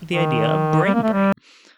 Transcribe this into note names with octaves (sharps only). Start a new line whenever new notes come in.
D#3
G3
A#3
A3
G3